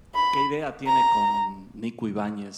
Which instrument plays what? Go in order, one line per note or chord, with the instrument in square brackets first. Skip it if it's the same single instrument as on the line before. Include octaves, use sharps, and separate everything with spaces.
[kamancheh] B5
A#5